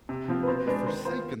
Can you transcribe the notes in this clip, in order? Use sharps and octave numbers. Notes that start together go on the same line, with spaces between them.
C3
F3 C4 F4
B4
B2 C5
G#3 D4 B4
D#3 C5
B3 F4 C5